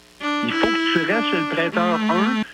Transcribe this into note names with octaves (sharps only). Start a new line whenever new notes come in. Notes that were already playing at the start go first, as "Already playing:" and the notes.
D4
E4
D4
A3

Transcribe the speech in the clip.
Il faut que tu restes chez le prêteur 1